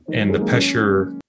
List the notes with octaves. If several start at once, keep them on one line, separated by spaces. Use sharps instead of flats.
D#3
F#3
G#3
A#3
C#4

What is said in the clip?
and the pesher